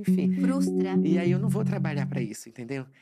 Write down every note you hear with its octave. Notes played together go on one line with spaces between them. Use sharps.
F#3
C#4
F#4
F#3
C#3